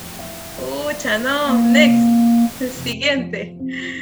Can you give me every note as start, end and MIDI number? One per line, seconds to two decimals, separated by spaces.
1.47 2.44 58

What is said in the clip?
Pucha, no, next, el siguiente.